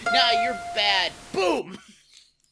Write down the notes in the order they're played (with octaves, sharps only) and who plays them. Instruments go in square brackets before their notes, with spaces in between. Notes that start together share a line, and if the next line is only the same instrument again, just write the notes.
[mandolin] F5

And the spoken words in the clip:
"Nah, you're bad." Boom.